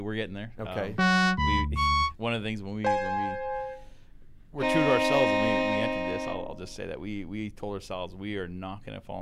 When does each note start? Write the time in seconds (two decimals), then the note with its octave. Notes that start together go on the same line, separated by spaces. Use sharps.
0.98 F#3 F#4
1.38 D2 B5
1.77 C#6
2.84 C5 G#5
4.59 C4 D#4